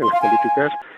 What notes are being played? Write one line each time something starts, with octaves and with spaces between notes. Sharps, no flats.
C6
F5
G#5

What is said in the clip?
en las políticas